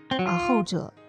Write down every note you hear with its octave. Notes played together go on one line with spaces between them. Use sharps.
C4
F#3
F4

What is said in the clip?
而后者